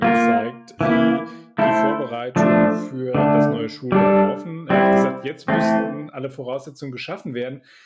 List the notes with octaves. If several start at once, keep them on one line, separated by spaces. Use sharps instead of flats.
A#3 F4 A#4
E3 A#3 E4
A3 E4 A4 C5
F3 A3 D4
D3 A3 D4
G3 D4 A4
G3 C4 E4
E3 A3 C4